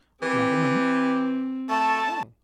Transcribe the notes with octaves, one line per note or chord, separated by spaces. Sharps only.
E3 C4 G4
A3 A5